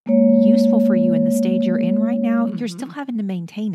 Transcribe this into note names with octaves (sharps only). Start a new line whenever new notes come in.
G#3 A#3 C#5